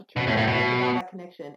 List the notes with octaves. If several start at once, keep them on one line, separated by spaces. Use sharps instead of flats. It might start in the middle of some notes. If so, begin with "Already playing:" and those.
B2
A2
A2
B2